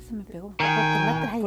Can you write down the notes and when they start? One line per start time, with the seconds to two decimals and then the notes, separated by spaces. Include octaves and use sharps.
0.60 D#3 G5 G#5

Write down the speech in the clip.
se me pegó? Porque la traigo.